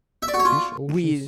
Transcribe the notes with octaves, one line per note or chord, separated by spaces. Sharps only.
E5
D5
F#4
C#5
F4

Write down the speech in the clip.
Fish ocean Weed.